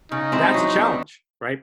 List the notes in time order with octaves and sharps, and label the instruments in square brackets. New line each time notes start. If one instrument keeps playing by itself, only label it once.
[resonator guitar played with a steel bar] C#3 [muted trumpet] D#4
[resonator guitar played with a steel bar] F3 G#3 C4 E4
F#3
B3 D4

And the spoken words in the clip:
that's a challenge, right?